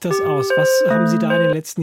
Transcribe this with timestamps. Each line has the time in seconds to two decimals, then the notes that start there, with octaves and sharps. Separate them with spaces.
0.11 G4
0.50 C5
0.90 A3
1.30 C5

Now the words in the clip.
das aus? Was haben Sie da in den letzten